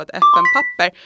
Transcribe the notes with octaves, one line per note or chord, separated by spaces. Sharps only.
D6
C6
B6